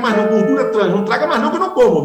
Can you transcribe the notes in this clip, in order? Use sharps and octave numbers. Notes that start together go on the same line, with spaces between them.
A4 D#5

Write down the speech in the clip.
mais não, gordura trans, não traga mais não, que eu não como,